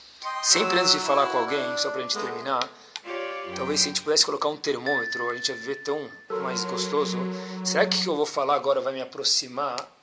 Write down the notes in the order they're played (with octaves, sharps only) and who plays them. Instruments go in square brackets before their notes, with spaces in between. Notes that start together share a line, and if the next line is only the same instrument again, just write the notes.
[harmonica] D#5 G5 C6
F#3 E6
E4 F#4
D4
G#3 A3 B3
[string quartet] F4 G4 C#5 D5
F#2 G5
[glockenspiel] A6
[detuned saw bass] F#3 [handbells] A4 A#4 C6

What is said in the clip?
Sempre antes de falar com alguém, só para a gente terminar, talvez se a gente pudesse colocar um termômetro, a gente ia viver tão mais gostoso, será que o que eu vou falar agora vai me aproximar